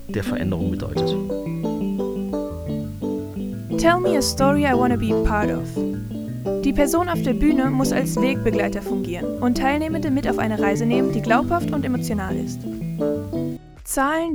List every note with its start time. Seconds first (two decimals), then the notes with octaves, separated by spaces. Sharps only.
0.09 G3
0.26 B3 D4
0.43 E3
0.60 G3 B3 D4
0.78 G2
0.95 E3 B3 G4 B4
1.12 G3
1.30 D4 B4
1.46 E3
1.63 A3 D4 A4
1.81 G3
1.98 B3 G4 B4
2.16 G3
2.33 D4 A4 D5
2.50 E2
2.66 D3 A3 D4
2.84 G2
3.01 G3 B3 D4 A4
3.18 G2
3.36 G3 B3
3.53 A2
3.70 E3 A3 E4 B4
3.87 B2
4.04 A3 G4 B4 D5
4.22 E2
4.39 D3 G3
4.55 E2
4.73 B2 A3 E4 G4
4.90 G2
5.08 E3 A3 E4 A4
5.25 E2
5.42 E3 B3 E4 B4
5.59 B2
5.76 G3 D4 A4
5.93 A2
6.11 A3 D4
6.28 B2
6.45 G3 D4 G4 D5
6.63 G3
6.80 E4 G4
6.97 G2
7.14 E3 A3
7.31 G3
7.49 B3 E4
7.65 D3
7.83 G3 B3 D4
8.00 E3
8.17 G3 E4 B4
8.35 A2
8.51 G3 E4 B4
8.69 G3
8.86 B3 G4
9.03 A2
9.20 A3 D4 B4 D5
9.37 G2
9.55 G3 E4
9.71 E2
9.89 B2 G3 D4
10.06 A2
10.23 A3 D4 G4
10.40 A2
10.58 A3 D4 A4
10.75 D3
10.92 G3 E4 G4 D5
11.09 D3
11.26 B3 E4 B4
11.44 G2
11.61 E3 A3 D4
11.78 G2
11.95 E3 B3
12.12 E2
12.29 E3 G3 B3 G4
12.47 B2
12.64 A3 E4
12.81 E3
12.99 A3 D4 A4 D5
13.16 G2
13.33 D3 B3 E4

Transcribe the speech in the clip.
der Veränderung bedeutet. Tell me a story I want to be part of. Die Person auf der Bühne muss als Wegbegleiter fungieren und Teilnehmende mit auf eine Reise nehmen, die glaubhaft und emotional ist. Zahlen,